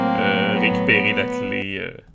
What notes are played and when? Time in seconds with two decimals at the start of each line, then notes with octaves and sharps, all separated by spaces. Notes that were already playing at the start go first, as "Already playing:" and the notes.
Already playing: A2 F#3 A#3 C4
0.53 B3
0.94 B3